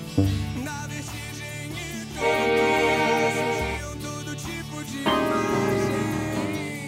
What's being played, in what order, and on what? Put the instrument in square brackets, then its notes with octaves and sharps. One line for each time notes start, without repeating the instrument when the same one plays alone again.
[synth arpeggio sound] G2
[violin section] A#3 D#4 G4 C#7
[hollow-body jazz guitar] C2 A#2 C6 [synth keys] D#4 [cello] G4 G#4
[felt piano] C#2 A2 G3
G2